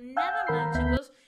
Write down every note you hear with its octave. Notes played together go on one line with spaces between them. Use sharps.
F5 F#5 G#5 A5 E6 G6
D#3 A#4 B5 G6 C7
A#5
D2 B3 E5 G6 B6